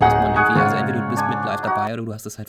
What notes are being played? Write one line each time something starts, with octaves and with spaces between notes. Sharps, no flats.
D1 D#3 F#3 D#4 G#4 F#5
G#4 F#5 G#5 C#6 D#6
G#2 C#3 F4 F#4 C#5
D4 G#5 D6
D#4 F#4